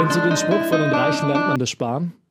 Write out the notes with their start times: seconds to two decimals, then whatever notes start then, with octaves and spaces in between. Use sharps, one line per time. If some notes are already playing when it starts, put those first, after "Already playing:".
Already playing: D3 F3 G#3
0.10 D4
0.31 D#4
0.51 E4
0.72 D#4
0.93 D4
1.14 D4
1.35 D4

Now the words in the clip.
Kennst du den Spruch, von den Reichen lernt man das Sparen?